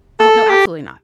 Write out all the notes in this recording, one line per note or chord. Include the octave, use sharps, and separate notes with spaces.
A4
G4